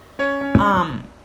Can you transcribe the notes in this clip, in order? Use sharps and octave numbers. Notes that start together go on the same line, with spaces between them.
C#4 C#5
C#4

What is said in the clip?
um,